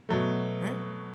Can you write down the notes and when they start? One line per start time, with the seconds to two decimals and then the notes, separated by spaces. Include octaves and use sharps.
0.09 B2 F#3 A3